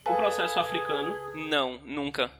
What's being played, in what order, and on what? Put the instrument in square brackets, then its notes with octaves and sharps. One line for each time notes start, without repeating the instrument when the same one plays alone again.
[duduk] G#4 [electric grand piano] A4 B4 A5 [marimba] F5 G#5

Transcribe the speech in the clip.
O processo africano, Não, nunca.